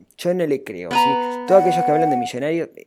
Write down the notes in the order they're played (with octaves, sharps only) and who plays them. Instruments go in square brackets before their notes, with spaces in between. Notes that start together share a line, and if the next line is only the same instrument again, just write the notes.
[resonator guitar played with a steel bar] B3 B4 A#5
[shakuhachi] F#5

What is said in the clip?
yo no le creo, ¿sí? Todos aquellos que hablan de millonarios